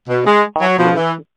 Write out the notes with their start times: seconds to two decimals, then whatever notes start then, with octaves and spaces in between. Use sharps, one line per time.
0.09 B2
0.26 G#3
0.61 F#3
0.78 B2 F3
0.96 E3